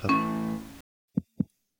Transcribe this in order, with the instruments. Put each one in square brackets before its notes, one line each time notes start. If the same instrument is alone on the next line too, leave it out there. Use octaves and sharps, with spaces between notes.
[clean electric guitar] A2 E3 A3 [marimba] C#4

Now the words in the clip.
habt?